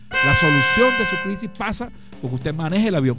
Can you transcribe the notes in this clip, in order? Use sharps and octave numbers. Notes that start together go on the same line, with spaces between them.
C5 F#5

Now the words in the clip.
La solución de su crisis pasa porque usted maneje el avión.